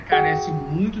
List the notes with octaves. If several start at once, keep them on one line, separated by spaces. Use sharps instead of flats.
F#4 G#4 F#5 G5